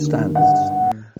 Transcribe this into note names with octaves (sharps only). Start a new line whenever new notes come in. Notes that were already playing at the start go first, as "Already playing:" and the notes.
Already playing: D#2 D3
G2 F#5